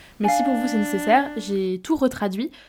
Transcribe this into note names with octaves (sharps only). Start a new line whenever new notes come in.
D4 F5 G#5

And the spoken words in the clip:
Mais si pour vous c'est nécessaire, j'ai tout retraduit.